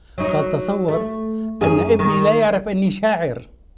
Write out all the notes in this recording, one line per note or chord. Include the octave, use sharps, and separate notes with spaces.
F#3 D#4
A3
F#2 G#4
D#3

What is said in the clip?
قال تصور أن ابني لا يعرف أني شاعر.